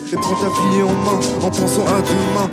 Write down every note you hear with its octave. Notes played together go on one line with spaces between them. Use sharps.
F1 C6
A#5
C6
F1
C3
F2
F1
F1
C3
F2
F1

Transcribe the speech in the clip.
Et prends ta vie en main en pensant à demain.